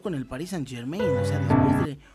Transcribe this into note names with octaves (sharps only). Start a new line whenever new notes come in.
G2 C#3 B4
A#1 F2